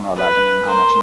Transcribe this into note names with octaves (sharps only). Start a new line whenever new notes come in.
B4
A#4 C5